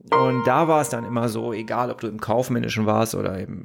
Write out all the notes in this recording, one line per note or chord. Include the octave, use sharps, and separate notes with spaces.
A#4 C6